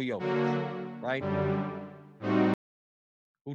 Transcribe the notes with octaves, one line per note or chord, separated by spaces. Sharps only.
D3 F#3 A#3 F#4
F#2 D3 G3
A2 G3 C4 D#4 F#4